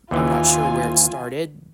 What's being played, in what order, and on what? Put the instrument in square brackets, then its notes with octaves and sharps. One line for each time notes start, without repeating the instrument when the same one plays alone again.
[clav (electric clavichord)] D#2 E3 [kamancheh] F4 G#5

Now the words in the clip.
I'm not sure where it started.